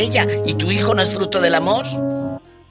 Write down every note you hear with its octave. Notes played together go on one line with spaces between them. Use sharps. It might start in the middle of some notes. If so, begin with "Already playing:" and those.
Already playing: G#2
G#3
G#2
G#3
G#3
C#4
C3
C#4
C3